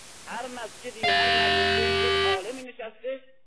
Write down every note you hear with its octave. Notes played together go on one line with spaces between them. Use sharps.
G4 F5